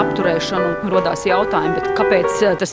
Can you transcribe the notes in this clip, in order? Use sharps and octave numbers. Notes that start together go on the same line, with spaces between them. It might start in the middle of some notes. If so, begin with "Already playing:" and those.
Already playing: D2 C#3 E3 B3 D4 G4 B4
B4 D5
B4 D5
A#4 C#5
G4 B4
G4
F#4
G4
G4 B4
A#4 C#5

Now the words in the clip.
apturēšanu, rodās jautājumi, kāpēc tas